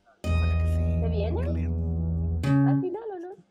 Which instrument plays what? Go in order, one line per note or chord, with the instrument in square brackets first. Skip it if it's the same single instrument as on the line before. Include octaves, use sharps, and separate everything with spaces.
[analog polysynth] A#1 E2 [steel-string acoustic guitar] D#5
[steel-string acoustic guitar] C#3